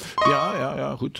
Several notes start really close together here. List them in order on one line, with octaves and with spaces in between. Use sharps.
C6 D#5 C#6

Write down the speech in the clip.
Ja, ja, ja goed.